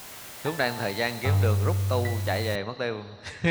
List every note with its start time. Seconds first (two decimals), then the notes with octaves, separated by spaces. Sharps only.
0.46 A5
1.25 G2
2.05 B6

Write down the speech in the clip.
chúng đang thời gian kiếm đường rút tu chạy về mất tiêu.